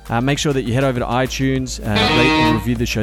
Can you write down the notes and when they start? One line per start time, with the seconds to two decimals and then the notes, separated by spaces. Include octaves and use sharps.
1.96 A3
2.02 B3
2.07 D#3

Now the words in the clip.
Uh, make sure that you head over to iTunes, uh, rate and review the show.